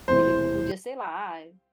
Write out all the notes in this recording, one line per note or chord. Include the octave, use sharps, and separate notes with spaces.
E1 E2 C3 E3 A3 C5